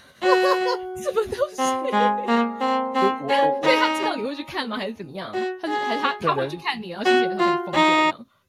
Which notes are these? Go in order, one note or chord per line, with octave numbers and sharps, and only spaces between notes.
F#4
C4
G#3
A#3
C4
C4
C#4
D#4
F#4
G#4
F#4
F4
D#4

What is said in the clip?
什么东西？就我所以他知道你会去看吗？还是怎么样？他是还是他他会去看你，然后心血来潮把你封掉这样？